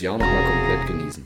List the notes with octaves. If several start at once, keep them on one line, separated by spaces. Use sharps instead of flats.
E1 C3 C#4 F4 F#4 G#4 A#5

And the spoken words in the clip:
Jahr noch mal komplett genießen.